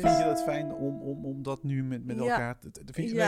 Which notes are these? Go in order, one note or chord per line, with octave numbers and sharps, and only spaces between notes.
E4 F5